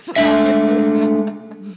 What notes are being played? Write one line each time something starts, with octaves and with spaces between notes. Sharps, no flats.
G#3 A3 D4 E5